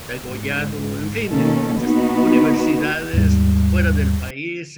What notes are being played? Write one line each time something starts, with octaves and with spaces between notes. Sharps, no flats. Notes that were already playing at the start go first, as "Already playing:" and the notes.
G#2
B2 D#3 A#3 C#4 A4
A#3 B3 D#4 F#4
D#2 G#2 G3